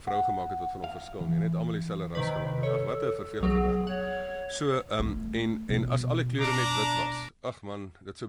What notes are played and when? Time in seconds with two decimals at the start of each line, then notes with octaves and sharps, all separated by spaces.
0.07 F#5
0.84 F5
1.21 E3
2.15 C3 D#3 B4
2.63 A4 C#5
3.40 B1 F#3 G#4
3.87 C#5 F#5
5.00 A3
5.69 B2 B3
6.40 D4 A#5 D6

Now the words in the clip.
vrou gemaak het wat van hom verskil nie, net almal dieselfde ras gemaak het. Ag, wat 'n vervelige wêreld. So ehm um, en en as alle kleure net wit was, ag man, dit sou